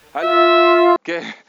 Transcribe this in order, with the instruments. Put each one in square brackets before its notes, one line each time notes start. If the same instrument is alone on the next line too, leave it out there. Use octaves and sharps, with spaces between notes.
[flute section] F4 [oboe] E5